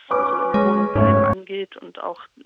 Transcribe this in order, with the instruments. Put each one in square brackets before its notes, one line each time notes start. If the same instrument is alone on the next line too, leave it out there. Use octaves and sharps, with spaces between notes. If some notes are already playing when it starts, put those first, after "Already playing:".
[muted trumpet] C#4 [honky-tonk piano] B4 D6
[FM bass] G#3 [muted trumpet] C#4
[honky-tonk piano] F#1 A3 C#6 [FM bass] G#2 [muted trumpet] C#5